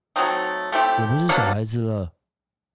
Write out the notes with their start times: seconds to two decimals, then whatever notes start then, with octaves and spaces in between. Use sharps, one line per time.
0.16 F#3 A3 C4 D#4
0.72 A3 C4 E4 G4
1.29 B2 F#3 A#3 D4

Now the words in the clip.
我不是小孩子了，